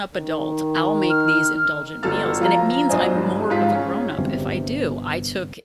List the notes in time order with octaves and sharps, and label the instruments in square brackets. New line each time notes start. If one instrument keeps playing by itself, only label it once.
[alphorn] D#3
[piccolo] F6
[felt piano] G1 F#3 A4 E6 F6 A6
F3 F4 A#5
B1 D4 C5 D#5 G#5
G#1 G2
G#2 F4 B6
C#4
[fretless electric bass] G1 G2 C3